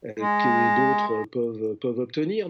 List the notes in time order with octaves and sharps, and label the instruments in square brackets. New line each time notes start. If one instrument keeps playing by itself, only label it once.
[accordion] G#3